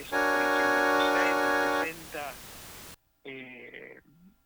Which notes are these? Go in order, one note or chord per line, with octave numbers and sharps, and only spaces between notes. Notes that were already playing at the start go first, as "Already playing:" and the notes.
D4 F#4 A#4 C#5 G#5